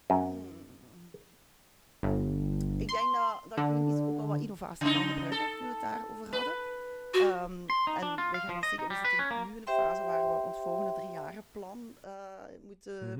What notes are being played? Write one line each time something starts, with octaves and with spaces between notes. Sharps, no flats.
F#2
G1
C6
D3
C#3 D#4
A4
B4
F#4
C6
D#4
D4
F4
F5
F3
D#5
D#4
G3
B4
C#4
A#3
G4 C5 E5 G5 C6